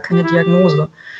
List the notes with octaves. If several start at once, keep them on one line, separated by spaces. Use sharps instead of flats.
G4
E4
G4